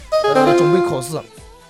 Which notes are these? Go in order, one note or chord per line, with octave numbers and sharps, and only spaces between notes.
D#5
G#4
C4
F4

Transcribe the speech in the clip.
呃，准备考试，